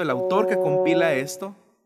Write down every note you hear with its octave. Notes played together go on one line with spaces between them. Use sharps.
F#3